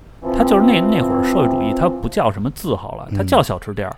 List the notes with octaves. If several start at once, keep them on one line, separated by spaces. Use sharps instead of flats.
E3 F3 C4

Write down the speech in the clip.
它就是那那会儿社会主义，它不叫什么字号了，它嗯叫小吃店儿。